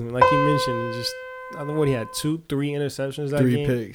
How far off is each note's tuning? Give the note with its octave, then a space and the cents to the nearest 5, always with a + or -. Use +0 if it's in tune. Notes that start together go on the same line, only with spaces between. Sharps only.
C5 -40